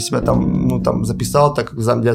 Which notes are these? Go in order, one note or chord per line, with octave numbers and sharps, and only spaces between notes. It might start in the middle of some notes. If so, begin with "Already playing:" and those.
F#1 B1 A#2